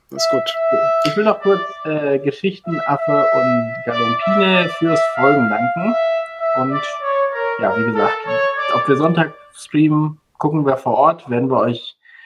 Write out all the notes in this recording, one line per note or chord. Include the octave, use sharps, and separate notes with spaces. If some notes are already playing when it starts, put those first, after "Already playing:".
E5
E5
D5
E5
E5
D5
E5
D5
E5
F5
F5
E5
E5
D5
C#5
A#4
A#4
A4
C#5
D5